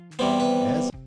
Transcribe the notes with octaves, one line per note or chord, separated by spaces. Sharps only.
E2 C3 G3 B3 C5
B4